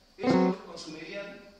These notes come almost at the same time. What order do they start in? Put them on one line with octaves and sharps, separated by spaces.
B3 C4 F3 F#3